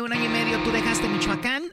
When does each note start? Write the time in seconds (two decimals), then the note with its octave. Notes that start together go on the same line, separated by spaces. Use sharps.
0.14 D#3 F3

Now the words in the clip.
un año y medio tú dejaste Michoacán,